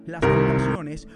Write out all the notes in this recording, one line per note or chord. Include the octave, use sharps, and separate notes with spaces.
C2 C3 D#3 A#4